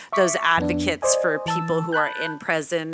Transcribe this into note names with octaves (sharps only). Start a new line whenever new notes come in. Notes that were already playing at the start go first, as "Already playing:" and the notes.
E5 C#6 D6 B6 C#7
F2 B3 D4
C5 D5 D#5 G#5
E3 A5 E6
A5 B5 F#6 G6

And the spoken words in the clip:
those advocates for people who are in prison